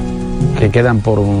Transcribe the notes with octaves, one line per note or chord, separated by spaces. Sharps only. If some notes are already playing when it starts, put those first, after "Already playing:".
Already playing: B2 F#3
C#3 F#3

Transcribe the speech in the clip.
que quedan por